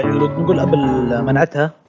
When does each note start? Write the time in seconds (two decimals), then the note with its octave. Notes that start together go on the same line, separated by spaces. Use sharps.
0.03 A2
0.20 B5
0.37 F#1
0.53 F#1
0.68 G#5
0.83 D2
0.96 C3
1.18 C#2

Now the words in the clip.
يعني لو نقول أبل منعتها